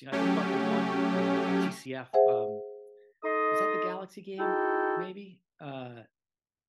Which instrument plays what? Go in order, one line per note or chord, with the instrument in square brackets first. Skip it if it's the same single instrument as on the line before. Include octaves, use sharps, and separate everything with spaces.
[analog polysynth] F#3 A3 C#4 G4
[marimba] G#4 C5 E5 F#5 G#5
[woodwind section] D#4 A4 D#5 C6 D#6
D#4 E4 F#4 G#4 A4 G5